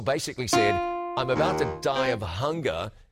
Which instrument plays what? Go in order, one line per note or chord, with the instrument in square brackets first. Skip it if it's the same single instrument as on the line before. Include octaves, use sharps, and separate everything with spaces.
[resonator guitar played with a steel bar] F4
[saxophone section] D#2
C4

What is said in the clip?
basically said, I'm about to die of hunger,